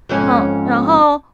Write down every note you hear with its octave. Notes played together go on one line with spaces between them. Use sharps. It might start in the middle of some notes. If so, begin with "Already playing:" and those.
F2 G#2 C#4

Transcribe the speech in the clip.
嗯，然后。